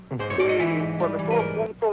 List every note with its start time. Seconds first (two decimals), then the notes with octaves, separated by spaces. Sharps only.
0.19 G#2 C5
0.30 C#5
0.39 G#2 D5
0.49 D#5
0.59 E3 E5
0.80 G#2
1.00 G3
1.19 E3
1.31 B4
1.39 G#2 A#4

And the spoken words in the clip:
Y cuando estuvo a punto